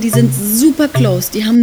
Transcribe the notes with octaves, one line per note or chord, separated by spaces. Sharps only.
C3
C3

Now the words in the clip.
die sind super close, die haben